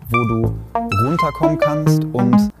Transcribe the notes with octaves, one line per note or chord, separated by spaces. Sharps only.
D6
A1
A#3
E6
C6
E4
D5
D#3
G3
G#3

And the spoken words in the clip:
wo du runterkommen kannst und